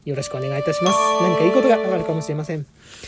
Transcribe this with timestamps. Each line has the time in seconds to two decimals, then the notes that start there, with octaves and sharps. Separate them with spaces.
0.19 D5
0.86 A3 C#6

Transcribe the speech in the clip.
よろしくお願いいたします。何かいいことが上がるかもしれません。